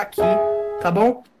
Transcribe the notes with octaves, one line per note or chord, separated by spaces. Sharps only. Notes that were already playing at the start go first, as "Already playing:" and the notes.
G#4 E5 G#5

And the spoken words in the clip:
aqui, tá bom?